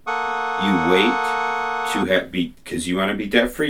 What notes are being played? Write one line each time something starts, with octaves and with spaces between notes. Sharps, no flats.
A#3 A4 F#5 C#6 D#6